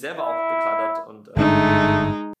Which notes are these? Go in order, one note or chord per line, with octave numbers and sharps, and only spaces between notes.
E4
G1 G#2 G#3 A3 D4 D#4